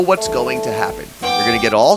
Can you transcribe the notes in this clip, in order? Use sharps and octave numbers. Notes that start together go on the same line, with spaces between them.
A3
B3 G5 D6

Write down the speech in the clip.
what's going to happen. You're going to get all